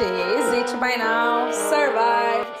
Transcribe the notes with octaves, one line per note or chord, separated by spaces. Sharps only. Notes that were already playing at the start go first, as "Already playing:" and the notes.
Already playing: A#3 G#4 A#4
A#4
B4
A#4
B3 B4
D#4 A#4
A#4
G#3 A#4
G#4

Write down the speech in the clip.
Is it by now? Survive